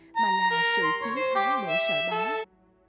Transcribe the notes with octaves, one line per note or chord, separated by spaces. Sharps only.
A#5
A#4
C6
C#5
C5
G4
E5
A4